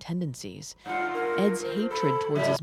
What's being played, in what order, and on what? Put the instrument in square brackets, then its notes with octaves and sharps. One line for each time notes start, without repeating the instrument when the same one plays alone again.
[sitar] G2 F4 [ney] F#5
[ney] A#4
C5
[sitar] A4 [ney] B5
[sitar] G#2 F#3 [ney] E5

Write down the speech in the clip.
tendencies. Ed's hatred towards his